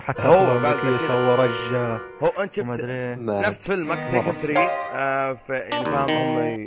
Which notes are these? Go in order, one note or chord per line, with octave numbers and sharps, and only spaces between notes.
F4 F#4 A#4 B4 D5
D#3 B3
G4 C#5 D#5 F5 G5 C6
D4
D#2
D#3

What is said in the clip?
حتى هو قال سوى رجة هو أنت شفت نفس فيلمك تيكن 3 آه يعني فاهم هم